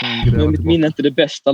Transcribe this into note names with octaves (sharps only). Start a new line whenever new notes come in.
B2
G#3
F2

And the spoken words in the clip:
jag är mitt minne inte det bästa